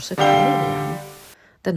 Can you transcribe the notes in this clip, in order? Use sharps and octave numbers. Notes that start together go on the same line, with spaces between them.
D3 G3 G4 F5 G5 G7